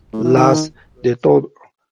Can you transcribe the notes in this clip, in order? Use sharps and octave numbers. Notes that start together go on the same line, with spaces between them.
A2
E3
D#3